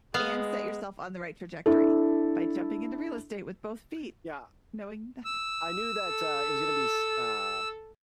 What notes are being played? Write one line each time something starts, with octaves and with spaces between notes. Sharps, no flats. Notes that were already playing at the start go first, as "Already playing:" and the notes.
G#3 B3 F5
D4 E4 A4
E6
A4